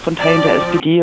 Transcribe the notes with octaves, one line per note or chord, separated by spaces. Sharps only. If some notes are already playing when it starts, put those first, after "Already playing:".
F3 C4 D5